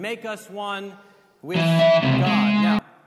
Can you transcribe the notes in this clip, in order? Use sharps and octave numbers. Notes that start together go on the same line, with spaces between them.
E3
E3 E5
C#2 C3
G#3